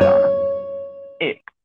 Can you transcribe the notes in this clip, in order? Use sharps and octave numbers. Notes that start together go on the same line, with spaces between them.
C#5